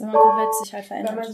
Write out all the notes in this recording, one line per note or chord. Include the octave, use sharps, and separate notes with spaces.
A4 D5 A5 C#6